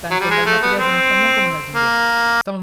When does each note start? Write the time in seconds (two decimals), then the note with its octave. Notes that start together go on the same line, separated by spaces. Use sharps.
0.10 F#3
0.20 G3
0.30 G#3
0.46 A3
0.62 B3
0.78 C4
1.75 A#3